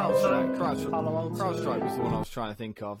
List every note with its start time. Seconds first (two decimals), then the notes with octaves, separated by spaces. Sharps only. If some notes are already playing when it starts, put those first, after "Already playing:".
Already playing: D3 G3 D5 D#5
0.09 C5
0.26 C3 B4
0.60 D#3 G#3
0.96 A#2
1.30 F3 G#3
1.65 C3 A4
1.82 G4
2.00 E3 G#3 A4